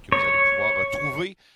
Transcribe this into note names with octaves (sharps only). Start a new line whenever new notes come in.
C#5